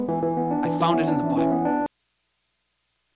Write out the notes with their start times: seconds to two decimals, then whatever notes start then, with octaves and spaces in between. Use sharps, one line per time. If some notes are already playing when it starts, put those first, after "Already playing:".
Already playing: G#3 B3
0.08 E3
0.22 E3
0.37 B3
0.51 D4
0.65 E3
0.79 E3 C#4 E4
0.94 B3
1.08 D4
1.22 E3 C#4 E4
1.37 E3
1.51 B3
1.65 D4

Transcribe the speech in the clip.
I found it in the Bible.